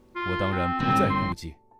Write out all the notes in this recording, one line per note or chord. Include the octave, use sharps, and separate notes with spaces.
F4
C4
G1 F#2 A2 C4
C6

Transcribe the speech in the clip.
我当然不再顾忌。